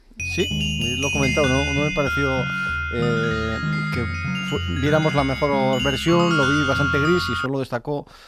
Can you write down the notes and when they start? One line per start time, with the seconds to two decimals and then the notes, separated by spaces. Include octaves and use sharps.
0.19 F1 D#7
0.40 F#7
0.50 D#2 D#3 G#3
0.61 F7
0.81 F1 F7
1.03 D#7
1.13 D#2 D#3 G#3
1.23 C7
1.44 D#2 F#6
1.76 C#3 F#3
2.06 D#2 F6
2.37 C#3 F#3
2.69 D#2
2.99 D#3 G#3 D#6
3.10 F6
3.17 F#6
3.23 G#6
3.31 D#2 A#6
3.52 A#6
3.63 D#3 G#3
3.73 C7
3.87 C7
3.93 F2 C#7
4.14 D#7
4.24 C#3 F#3
4.35 F7
4.48 F#7
4.56 F2 F7
4.76 G#6
4.86 C#3 F#3 F#6
5.02 C7
5.17 C#2 C#7
5.49 C#3 G#3
5.73 F#7
5.80 C#2 F7
6.08 C#3 G#3 C#6
6.20 D#6
6.31 F6
6.42 F1 F#6
6.74 F2 C3
7.05 F1 D#6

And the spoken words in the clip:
Sí, lo he comentado, no, no me pareció eh, que viéramos la mejor versión, lo vi bastante gris y solo destacó